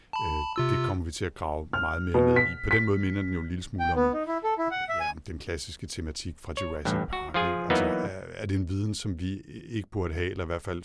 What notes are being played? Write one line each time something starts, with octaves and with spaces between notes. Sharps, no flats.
A5 B5
C3 F4 E6
F6
B2
B6
B6
G5
B3
D#4
E4
A4
E4
F#5
E5
G#5
C#5
A1 G2
F#4
F3 F4 G#4 G#5
E3 F#3 A#3 B3 D#4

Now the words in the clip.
øh, det kommer vi til at grave meget mere ned i. På den måde minder den jo en lille smule om, øh, ja, om den klassiske tematik fra Jurassic Park. Ikke? Altså, er, er det en viden, som vi ikke burde have, eller i hvert fald,